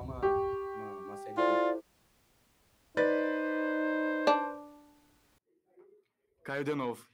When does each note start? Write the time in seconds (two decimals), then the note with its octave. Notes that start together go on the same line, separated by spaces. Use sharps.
0.23 G4 C#6
1.37 E4 F4 A4 C5 D5
2.97 D#4 B4 C5 D5 A6
4.27 D4